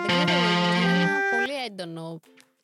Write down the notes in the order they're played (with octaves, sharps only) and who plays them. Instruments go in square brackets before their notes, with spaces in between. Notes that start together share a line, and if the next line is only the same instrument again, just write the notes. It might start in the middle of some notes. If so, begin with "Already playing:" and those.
Already playing: [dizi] F4
[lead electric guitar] F3
F3
[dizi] G4